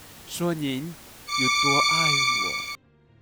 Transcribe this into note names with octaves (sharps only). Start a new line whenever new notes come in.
D6 C#7